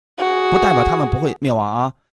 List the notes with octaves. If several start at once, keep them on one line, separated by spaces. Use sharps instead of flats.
F#4 G#4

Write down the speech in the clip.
不代表他们不会灭亡啊。